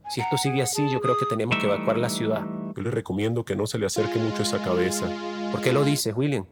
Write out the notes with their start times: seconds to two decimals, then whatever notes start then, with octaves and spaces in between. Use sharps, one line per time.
0.05 G#5
0.19 F#5 A#5
0.45 G#4
0.74 G#4 A5
1.03 D#6
1.52 E3 G3 A3 D#4 E5
3.96 G#3 F4